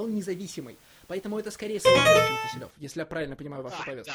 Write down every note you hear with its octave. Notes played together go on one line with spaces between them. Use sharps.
C5
C#4
D#5
A4